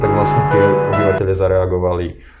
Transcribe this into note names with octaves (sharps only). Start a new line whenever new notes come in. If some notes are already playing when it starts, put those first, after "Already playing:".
Already playing: F#1 F#2 D3 E4 F#4 G#4
B4
E5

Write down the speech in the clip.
tak vlastne tie obyvateľe zareagovali